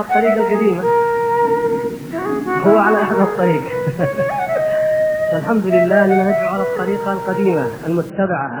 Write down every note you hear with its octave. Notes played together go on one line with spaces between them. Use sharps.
F#5
E5
A#4
G#4
A#4
E4
F#4
G#4
F#4
E4
F#4
G#4
F#4
A#4
G#4
A#4
B4
C#5
C#5
G#5
F#5
E5
D#5
E5
D#5
F#5
E5
B4
G#4
A#4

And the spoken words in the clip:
الطريقة القديمة. هو على احد الطريق. فالحمد لله اننا ندعو على الطريقة القديمة المتبعة